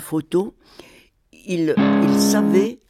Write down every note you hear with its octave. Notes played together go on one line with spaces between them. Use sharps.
G#3 C#4 G#4 D5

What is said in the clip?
photo, il, il savait